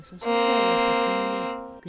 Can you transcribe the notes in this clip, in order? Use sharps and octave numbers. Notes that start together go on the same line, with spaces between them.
A#3 C4